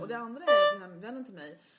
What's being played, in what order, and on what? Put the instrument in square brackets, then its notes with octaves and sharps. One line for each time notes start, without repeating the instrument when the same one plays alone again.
[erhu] D5